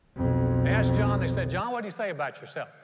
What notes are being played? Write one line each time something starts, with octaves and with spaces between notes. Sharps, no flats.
B1 F2